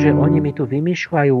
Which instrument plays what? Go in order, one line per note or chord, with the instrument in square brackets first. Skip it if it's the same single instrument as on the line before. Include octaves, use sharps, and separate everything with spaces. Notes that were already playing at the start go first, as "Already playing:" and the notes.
Already playing: [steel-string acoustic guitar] F#2 D3 F#3 D4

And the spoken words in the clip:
že oni mi tu vymýšľajú